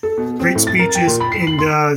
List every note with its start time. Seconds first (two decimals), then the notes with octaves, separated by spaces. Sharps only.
0.03 A4
0.18 B2
0.40 C4
0.55 A2
0.67 A6
0.79 A#4
0.95 G5
1.07 A#2
1.20 B5
1.32 C7
1.47 F#7
1.59 C6